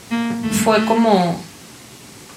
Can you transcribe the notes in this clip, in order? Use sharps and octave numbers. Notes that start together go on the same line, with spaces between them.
A#3
A3
A3